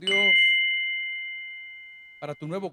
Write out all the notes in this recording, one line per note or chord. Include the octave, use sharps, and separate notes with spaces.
C7 F#7